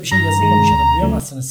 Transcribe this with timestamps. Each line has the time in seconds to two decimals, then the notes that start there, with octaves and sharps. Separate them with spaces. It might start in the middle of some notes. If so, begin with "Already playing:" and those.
0.11 G2 A#5
0.41 D#3 G#3
0.71 D2
1.02 C#3 F3 A3